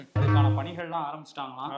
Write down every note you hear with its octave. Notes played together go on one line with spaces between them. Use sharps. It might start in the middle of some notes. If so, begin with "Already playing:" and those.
G#2
C#3
G#2